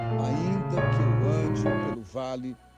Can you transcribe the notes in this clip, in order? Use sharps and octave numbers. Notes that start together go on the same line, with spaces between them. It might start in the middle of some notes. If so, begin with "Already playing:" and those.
Already playing: A#2 F5
A3
C#3
C#3
A#1 C#5
A#1
G3
G#2
F3 C#5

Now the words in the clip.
ainda que eu ande pelo vale